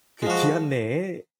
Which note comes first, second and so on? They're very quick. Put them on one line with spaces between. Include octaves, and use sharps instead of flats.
G#3 F3 F#4